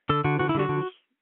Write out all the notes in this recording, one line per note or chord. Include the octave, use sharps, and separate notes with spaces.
D3 A4
D3 F#4
D3 F#4
E4
D3 F#4
D3